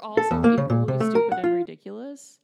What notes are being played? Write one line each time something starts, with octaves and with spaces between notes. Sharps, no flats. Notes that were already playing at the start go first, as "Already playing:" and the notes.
A4
E2
A#3
C#3
A#2
C3
A3
A#4
F#5
F4